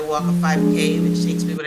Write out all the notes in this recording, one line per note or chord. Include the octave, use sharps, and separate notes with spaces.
F3
G#3 D4 G#4
F3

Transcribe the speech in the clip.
walk a 5K, which takes me about